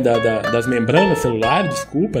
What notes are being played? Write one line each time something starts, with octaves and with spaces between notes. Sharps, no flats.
C#5
D5 F#6
A4 A#4 A5
C#5